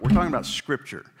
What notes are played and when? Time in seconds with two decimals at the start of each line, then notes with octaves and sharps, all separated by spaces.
0.05 C#3
0.10 G#3
0.15 C4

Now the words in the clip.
We're talking about Scripture.